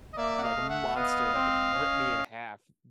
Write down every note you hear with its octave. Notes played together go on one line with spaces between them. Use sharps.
D#5
A#3 D5 E5
F#5
D#5 F5
A3
E5 F#5
B3 D#5 F5
C4
C#4